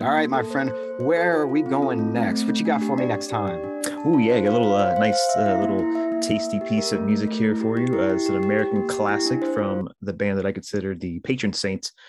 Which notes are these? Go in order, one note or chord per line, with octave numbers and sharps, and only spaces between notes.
A#3
A#3
A4
C5
C5
C5
C5
A4
F4
F4
C4
A4
A3
C4
A3
A3
D4
G4
D5
D5
G4
D5
D4
D4
A5
F4
C5
F5
F5
C5
C5
F5
E5
E4
A#3
E4
E5
A#3
E5
E5
G4
A#4
A3
A3
A3
E4
G4
G4
E4
G4
G4
G4
G4
A#3
G4
E4
D4
C5
F4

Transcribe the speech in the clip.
All right, my friend, where are we going next? What you got for me next time? Oh yeah, got a little uh, nice uh, little tasty piece of music here for you. Uh, it's an American classic from the band that I consider the patron saint